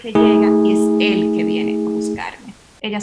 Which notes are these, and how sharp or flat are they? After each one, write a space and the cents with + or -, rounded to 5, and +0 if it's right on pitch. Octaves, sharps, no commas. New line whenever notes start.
A3 +0 E4 -45 G#4 -15